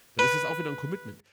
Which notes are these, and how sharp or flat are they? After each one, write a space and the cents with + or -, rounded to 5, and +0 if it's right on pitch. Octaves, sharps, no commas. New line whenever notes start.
B4 -10